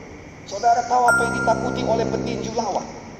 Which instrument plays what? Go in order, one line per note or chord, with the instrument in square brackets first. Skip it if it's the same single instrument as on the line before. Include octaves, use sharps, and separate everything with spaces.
[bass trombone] C2 [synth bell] F6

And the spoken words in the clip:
Saudara tahu apa yang ditakuti oleh petinju lawan?